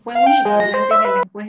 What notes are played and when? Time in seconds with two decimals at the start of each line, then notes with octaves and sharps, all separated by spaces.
0.15 F5
0.26 G5
0.45 G#3
0.60 A#6
0.74 C5
0.91 E5
1.05 B4